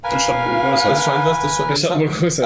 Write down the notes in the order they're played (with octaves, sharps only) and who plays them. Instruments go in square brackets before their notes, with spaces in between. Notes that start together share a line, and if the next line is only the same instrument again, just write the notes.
[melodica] A#4 B4 G#5 [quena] F5